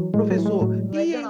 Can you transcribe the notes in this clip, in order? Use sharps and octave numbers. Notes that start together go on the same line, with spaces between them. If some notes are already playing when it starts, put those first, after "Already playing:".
Already playing: E3 F#3
A2 G#3
F#3
E3
G#3
A2 F#3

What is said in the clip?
Professor, hum, e,